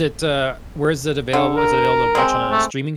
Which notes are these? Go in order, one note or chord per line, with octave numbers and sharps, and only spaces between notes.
D3
A#4
G#3 C4
A3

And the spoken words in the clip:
it, uh, where is it available? Is it available to watch on a streaming